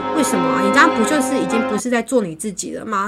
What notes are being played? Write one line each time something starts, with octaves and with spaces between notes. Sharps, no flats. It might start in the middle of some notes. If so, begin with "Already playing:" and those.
Already playing: G#2 F#3 C4
G#2 F#3 C4
G#2 F#3 C4
F4 G#4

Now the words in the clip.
为什么啊？你这样不就是已经不是在做你自己了吗？